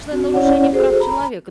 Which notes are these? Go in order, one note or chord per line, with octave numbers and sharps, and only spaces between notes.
C4 F#4
C#4 E4 C#5 D5 F#5
F#4 G#4 A4 C5
A#5 B5